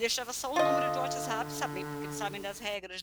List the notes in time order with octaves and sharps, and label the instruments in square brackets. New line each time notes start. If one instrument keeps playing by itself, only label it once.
[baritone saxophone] D3 [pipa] F4 D#5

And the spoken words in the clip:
deixava só o número de WhatsApp, sabem, porque eles sabem das regras